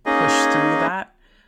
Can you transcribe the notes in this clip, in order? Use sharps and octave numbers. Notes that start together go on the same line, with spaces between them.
A#3 C#4 D#4 G#4 D#5